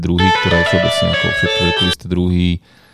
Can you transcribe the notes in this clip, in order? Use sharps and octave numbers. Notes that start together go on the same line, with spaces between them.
A4
B4
D5
E5
D5
C#5
A4
G4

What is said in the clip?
druhy, ktoré všeobecne ako všetky veľkolisté druhy e,